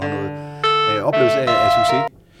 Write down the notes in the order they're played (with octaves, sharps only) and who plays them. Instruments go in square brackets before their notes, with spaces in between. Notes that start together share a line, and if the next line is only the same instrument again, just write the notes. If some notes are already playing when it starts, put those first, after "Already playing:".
[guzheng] D3
[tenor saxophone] A4
A3
[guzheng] F4 [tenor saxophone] E5
[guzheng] A#4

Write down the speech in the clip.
og noget øh, oplevelse af, af succes.